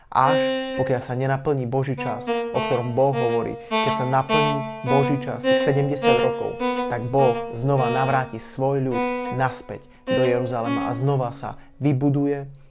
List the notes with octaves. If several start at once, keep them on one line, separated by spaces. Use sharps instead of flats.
C4
B3
A#3
A3
A#3
A3
A3
B3
C4
A#3
B3
A#3
A#3
B3
C4
C#4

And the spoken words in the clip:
Až pokiaľ sa nenaplní Boží čas, o ktorom Boh hovorí, keď sa naplní Boží čas, tých 70 rokov, tak Boh znova navráti svoj ľud naspäť do Jeruzalema a znova sa vybuduje